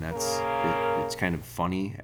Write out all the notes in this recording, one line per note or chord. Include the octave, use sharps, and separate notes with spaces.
C#3 A#3 A#4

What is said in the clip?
that's it, it's kind of funny.